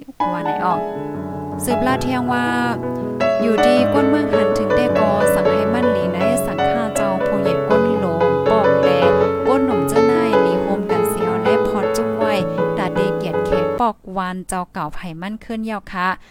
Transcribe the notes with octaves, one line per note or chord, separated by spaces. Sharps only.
D4 G#5 B5
G#3
F#5 A5
G#3
E5 G#5
G#3
D3
F#2
D3
F#2
G#3 E5 G#5
B2
B2
B2
E4
B2
B3
G#3
G#3 C#5 E5
G#3
D4 D5 F#5
G#2
D4 A4
D4
G#3 A4 C#5
G#2
D3 B4 D5
F#2
C#5 E5
D3
B4 D5
F#2
F#2 A4 C#5
F#2
F#2 B4 D5
F#2
C#3 C#5 E5
G#3
C#3 D5 F#5
G#3
C#3 C#5 E5
G#3
B4 D5
C#3
A4 C#5
C#3
F#2 G#4 B4
C#3
G#4
F#2
G#4 B4
C#3
F#2 A4 C#5
C#3 B4 D5
C#3 A4 C#5
F#2 G#4 B4
C#4 A4
C#4
A4
C#4
G#4
C#3
C#4 A4
E4
C#4 G#4 B4
F#3
G#3
A2 A4
G#4
G#3
A4
A2
G#3 G#4 B4
G#3
G#3 A4 C#5
A2
D4 A4 C#5
E3
E3 G#4 B4
D4
E3 G#4 B4
D4
F#2 G#4 B4
D4 A4 C#5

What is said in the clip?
กว่าไหนอ้อสืบลาเทียงว่าอยู่ดีก้นเมืองหันถึงได้กอสั่งให้มั่นหลีในสังฆาเจ้าโพใหญ่ก้นหลง ปอกแลก้นหนุ่มเจ้านายหลีโฮมกันเสียวและพอจุ่มไว้ตาเตเกียดแขปอกวานเจ้าเก่าไผ่มั่นขึ้นยาวค่ะ